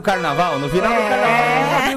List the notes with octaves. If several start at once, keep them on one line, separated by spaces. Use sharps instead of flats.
B4 D6 G#6
C#5 D#5
D#3 A#3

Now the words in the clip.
carnaval. No final é. do carnaval eu não sabia